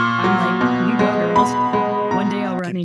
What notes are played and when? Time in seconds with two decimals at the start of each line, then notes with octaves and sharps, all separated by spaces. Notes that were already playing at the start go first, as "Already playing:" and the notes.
Already playing: A#2 C#6
0.24 F#3
0.61 B2
0.99 G#3
1.36 B2 B5
1.73 G#3
2.11 B2 A#5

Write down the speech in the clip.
I'm like, you go, girls. One day I'll run Keep in.